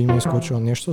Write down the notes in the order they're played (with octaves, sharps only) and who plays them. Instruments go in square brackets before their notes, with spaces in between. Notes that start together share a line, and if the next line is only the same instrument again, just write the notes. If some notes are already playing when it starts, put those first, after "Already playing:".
[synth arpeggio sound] F2 F4
C3 E3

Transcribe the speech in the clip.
има искочило нешто